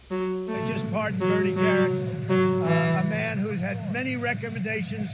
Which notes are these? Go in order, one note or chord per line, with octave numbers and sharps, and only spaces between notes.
F#3
A3
F#3
F#3
F#3
E3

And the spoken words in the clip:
I just pardoned Bernie Kerik, uh, a man who's had many recommendations